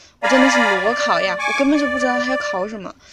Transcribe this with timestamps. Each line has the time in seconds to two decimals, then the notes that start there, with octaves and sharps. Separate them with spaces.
0.23 D5 F5 G#5 A#5 B5
0.75 D5
1.39 G#5 C#6 D6
1.74 D5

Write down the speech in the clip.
我真的是裸考呀，我根本就不知道他要考什么，